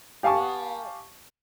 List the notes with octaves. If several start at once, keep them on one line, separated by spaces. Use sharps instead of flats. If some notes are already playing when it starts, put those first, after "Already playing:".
G4 F5 G#5 A5 C#6